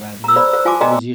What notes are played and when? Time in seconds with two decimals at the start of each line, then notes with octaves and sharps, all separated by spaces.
0.24 A#5 E6
0.36 C5 D5 B5
0.53 C5
0.65 F4 G#5 A5 C6 D6
0.81 D5 D#5 G5 G#5 A#5 C6